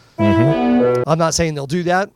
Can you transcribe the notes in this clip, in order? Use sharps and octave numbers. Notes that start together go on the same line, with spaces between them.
E4
C2 B3
B2